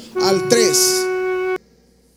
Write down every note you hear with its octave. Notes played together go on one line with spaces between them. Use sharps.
F#4
F#4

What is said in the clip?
al 3.